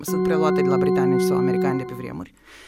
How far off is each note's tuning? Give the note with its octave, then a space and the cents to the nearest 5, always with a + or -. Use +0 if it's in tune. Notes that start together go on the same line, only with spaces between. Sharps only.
F#3 +0 F#4 +0 C6 +0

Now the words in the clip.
sunt preluate de la britanici sau americani de pe vremuri.